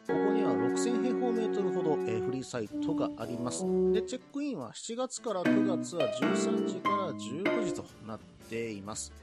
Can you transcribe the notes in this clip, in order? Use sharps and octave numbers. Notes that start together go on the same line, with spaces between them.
F#3 C#4 F#4 A#4
D4
E2
F#3
B2 B3 D#4 D#5
D#5
C2 G3 A3 A#3 D4 E4
G#2 C6
D4 F4 C5 D#5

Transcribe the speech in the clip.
ここには6000平方メートルほど、えフリーサイトがあります。で、チェックインは7月から9月は13時から19時となっています。